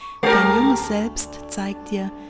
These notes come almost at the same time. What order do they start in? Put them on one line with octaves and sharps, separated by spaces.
G#3 A#4 G4